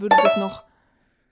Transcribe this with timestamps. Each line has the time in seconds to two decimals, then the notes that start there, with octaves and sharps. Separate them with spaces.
0.11 A5
0.18 C#5
0.25 E5